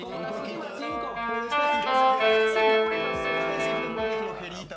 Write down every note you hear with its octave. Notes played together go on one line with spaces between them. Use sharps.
A#2 F3 A3
A#3
A#3
D4
C4
A3
A3
C3 E3 A3
A3
A3
A3